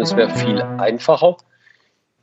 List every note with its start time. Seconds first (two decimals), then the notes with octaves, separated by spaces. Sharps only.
0.02 E3
0.10 G3
0.19 B3
0.27 E4
0.35 B2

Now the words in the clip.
es wäre viel einfacher?